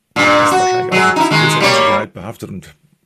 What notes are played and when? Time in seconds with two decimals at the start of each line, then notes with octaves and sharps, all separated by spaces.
0.16 G2 A#2
0.51 F#4
0.92 F#3 G#3
1.16 D#4 E4
1.31 D#3 G#3
1.60 G3 A#3 C#5